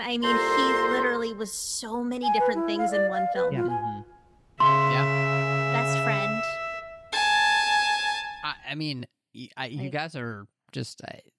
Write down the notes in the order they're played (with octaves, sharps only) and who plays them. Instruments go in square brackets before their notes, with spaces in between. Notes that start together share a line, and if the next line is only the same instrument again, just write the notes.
[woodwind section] C2 A#2 A4 C5 A#5 C6
[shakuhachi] G#5
B4
E4
F5
D5
F5
B4
F4
G#5
[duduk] C#3 [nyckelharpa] E5 [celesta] C6
[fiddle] G#5 A5